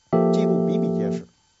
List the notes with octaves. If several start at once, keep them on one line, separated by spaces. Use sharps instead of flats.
F3 A#3 G4 A4 E5